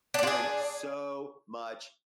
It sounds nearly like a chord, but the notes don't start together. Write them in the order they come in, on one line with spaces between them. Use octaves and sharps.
D4 D5 F4 G#4